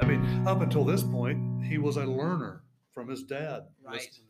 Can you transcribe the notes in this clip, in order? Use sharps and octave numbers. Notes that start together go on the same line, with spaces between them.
B2 F#3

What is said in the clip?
I mean, up until this point, he was a learner from his dad, Right.